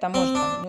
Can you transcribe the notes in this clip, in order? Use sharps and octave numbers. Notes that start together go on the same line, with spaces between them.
C4
D4